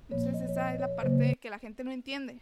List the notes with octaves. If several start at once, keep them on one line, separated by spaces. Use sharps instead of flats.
A#2 F3 A#3 C#5
D#5
C#5
D#5
C#5
C#3 F#3 A#3 C5